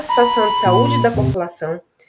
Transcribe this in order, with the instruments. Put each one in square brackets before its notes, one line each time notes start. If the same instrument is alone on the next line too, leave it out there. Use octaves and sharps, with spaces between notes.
[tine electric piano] A#5 [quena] B5
[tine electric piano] A#2
E2 A2 C3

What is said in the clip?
situação de saúde da população,